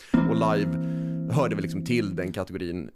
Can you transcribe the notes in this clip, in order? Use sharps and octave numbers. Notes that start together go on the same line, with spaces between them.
E3 A#3 C4